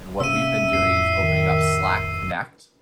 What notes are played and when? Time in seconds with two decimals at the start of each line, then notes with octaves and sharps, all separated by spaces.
0.20 C3 A#3 C#4 E5 E6 D#7
0.73 F2 A2 C7
1.22 D#3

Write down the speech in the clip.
And what we've been doing is opening up Slack Connect